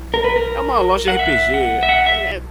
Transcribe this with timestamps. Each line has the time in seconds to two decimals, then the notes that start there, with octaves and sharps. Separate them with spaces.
0.14 A#4
0.24 B4
0.36 A#4
1.08 F#5
1.19 E5
1.54 F#5
1.83 E5
1.89 F#5
2.06 E5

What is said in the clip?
É uma loja de RPG. É,